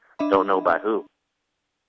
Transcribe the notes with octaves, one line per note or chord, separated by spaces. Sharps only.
D4 D#5 E5 B5